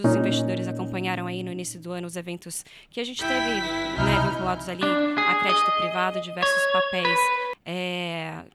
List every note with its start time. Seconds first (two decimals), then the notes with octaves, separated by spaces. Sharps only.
0.04 A#2 C#4 D#4
3.19 G1 E4 G5 B6
3.61 E4 B4
3.97 C#2 C3 F#3 D#4 E4 G#5 F6 G6
4.83 D4
5.18 G#4
5.49 D#5
6.43 C#5
7.05 B4